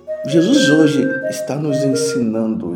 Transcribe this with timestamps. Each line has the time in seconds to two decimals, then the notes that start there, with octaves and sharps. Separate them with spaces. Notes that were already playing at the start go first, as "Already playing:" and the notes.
0.08 D#5
0.30 C#5
0.54 C5
0.76 A#4
0.99 C5
1.22 D#5
1.69 D#5
1.92 A#4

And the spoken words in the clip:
Jesus hoje está nos ensinando